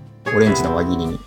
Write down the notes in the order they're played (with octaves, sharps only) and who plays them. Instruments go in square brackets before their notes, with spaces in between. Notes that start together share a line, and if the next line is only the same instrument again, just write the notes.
[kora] G#4 C#5
[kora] C3 B4 E5 [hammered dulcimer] B3 E4 F#4
[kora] C4